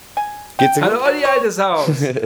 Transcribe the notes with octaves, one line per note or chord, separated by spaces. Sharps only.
G#5
G5
F4
F#3
C#5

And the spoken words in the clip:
Geht's dir gut? Hallo Olli, altes Haus.